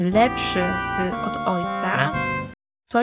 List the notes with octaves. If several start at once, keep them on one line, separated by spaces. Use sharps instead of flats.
A#1 F2 A2 B3 G4
G5 B5 F#6
D2 A#3 F5 C#6
G3 C4
G1 D2 B2 C5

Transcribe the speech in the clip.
lepszy y, od ojca, to